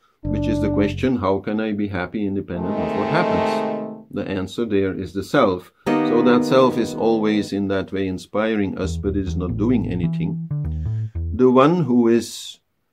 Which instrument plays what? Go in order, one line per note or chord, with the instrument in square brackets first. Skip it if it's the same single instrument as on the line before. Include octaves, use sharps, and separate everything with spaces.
[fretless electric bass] F#1 [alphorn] D4
[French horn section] C3 D#3 G#3 A3
[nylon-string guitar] D#3 A#3 B3 G4 A#4 D#5
[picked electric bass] E2
D#1
E2
A1
E3
D3
D#2
A2
E2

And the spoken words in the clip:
which is the question, how can I be happy independent of what happens? The answer there is the self. So that self is always in that way inspiring us, but it is not doing anything. The one who is